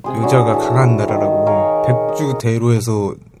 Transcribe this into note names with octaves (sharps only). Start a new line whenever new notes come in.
C3 G#4 C6
D4 E4 F#4 C#5
E3 A4
D#3
G#4 A#4 C#5 F5
D#5